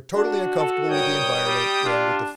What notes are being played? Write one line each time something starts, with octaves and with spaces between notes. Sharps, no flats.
D4 F#4
A4
G2 A#4 C#5 G5 D#6 G6
G3 G4
D4 F4